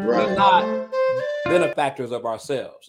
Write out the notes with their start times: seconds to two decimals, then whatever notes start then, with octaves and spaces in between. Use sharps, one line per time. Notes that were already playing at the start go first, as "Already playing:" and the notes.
Already playing: G3
0.12 C5
0.28 D5
0.38 G3 C5
0.56 A3
0.92 C5
1.15 C5
1.20 D5
1.46 F4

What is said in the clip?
right. We're not benefactors of ourselves.